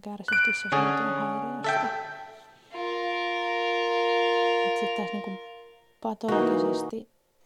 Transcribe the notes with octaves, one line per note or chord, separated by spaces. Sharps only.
F#6 D7
D3 C#4 G#4
A4 E5 G5
F4 A#4
E3 A#3 D#4 F#4